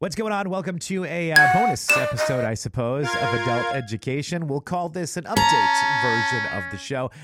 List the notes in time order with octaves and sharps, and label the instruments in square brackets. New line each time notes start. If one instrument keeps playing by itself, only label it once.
[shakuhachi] F#5 [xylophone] G#6
[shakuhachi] D5 [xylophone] E7
[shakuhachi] D#5
[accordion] F4 A#4 [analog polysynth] F5 G#6
[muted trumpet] C#4 [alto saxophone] A5 [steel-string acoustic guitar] A#5